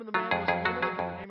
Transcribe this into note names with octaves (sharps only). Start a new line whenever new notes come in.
F#3 F4
F2 G#4
F2 G#4
F#3 F#4
F#3 G#4
F2